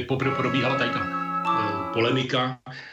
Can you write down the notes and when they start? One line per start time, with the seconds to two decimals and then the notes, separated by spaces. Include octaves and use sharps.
0.22 F2 C#4 C#5 E5 E6 C#7
1.45 E4 A5 C#6 D6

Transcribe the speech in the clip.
poprvé probíhala tady ta e, polemika,